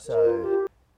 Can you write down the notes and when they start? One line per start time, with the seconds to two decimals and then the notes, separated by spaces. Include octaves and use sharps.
0.06 A#4
0.24 F4
0.42 G4